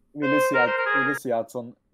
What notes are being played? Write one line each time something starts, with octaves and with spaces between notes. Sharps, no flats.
C5
A#4
C5
A#4
G#4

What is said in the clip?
Vil du si at, vil du si at sånn